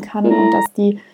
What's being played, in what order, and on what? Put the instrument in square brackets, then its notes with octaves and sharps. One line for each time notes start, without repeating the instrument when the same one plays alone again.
[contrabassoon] A#2
[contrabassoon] A2 [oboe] A#5